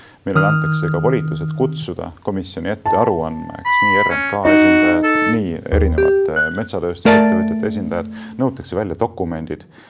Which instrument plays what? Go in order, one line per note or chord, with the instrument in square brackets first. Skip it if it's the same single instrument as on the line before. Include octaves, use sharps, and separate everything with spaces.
[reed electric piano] D#3 D#6 F6
[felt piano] A5
[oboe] B5
C#4
[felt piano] D#4 [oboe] F#4
[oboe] A4
[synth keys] D#2
G4
F#6
[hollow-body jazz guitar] A3 A#4 D5 A5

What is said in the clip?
millele antakse ka volitused kutsuda komisjoni ette aru andma, eks. Nii RMK esindajad, nii erinevate metsatööstusettevõtete esindajad, nõutakse välja dokumendid